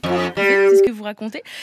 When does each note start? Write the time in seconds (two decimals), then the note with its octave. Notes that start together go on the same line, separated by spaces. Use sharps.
0.03 F2
0.37 G3